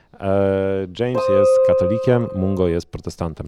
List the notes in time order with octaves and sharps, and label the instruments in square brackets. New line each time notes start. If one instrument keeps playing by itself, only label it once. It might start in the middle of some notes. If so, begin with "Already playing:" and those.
[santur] C5 D#6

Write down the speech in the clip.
E, James jest katolikiem, Mungo jest protestantem.